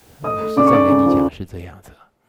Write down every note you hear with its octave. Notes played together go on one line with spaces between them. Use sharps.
A3 D#5 D#6
A3
C#3 D5 D6
C#6
C#3 D5 D6
C#3
F3